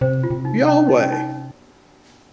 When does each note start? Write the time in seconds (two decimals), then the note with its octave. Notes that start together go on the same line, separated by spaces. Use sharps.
0.01 C3 C5
0.23 F4
0.31 C3
0.45 D#4
0.54 C#3
0.60 C3
0.67 C#4
0.89 D#4
1.00 C#4
1.12 D#4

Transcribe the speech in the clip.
Yahweh.